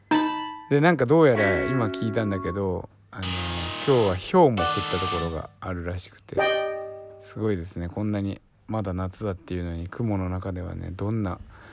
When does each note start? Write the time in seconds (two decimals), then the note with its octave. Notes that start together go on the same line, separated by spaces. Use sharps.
0.11 D#4 A5 B5
1.34 C#4 F#4 E5
3.23 A#2 D#3
4.58 D#3 A4 D5 F#5
6.37 G4 D5 D#5 G5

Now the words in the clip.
でなんかどうやら今聞いたんだけどあの今日は氷も降ったところがあるらしくてすごいですね。こんなにまだ夏だっていうのに雲の中ではねどんな